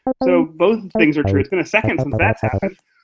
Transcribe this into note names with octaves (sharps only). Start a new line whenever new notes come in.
C4
C4
A3
G2
A2
C3
A2
G2
A2
A2
G2
G3